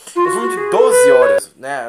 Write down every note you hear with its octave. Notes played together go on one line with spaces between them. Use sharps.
F4
F#4
F#4
G#4
A4
B4
C#5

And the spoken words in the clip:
um filme de 12 horas, né?